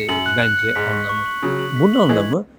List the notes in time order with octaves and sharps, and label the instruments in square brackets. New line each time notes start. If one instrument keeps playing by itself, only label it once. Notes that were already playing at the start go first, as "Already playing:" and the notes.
Already playing: [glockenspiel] C#7
[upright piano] F#2 [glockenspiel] F#7
[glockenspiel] F#6
F#6
C#7
[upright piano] G#2 [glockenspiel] B6
[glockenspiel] C#6
C#6
F#7
[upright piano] C#3 F#3 [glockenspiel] C#6
[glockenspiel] F#7
B6
F#7
[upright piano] E3 G#3 [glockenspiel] G#6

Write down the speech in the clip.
bence anlamı. Bunun anlamı